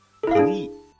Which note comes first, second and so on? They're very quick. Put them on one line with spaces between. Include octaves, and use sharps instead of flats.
A4 E4 F5 G#4 D4